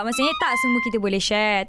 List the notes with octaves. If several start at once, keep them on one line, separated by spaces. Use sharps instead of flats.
E6
D6
D#6
B5
C6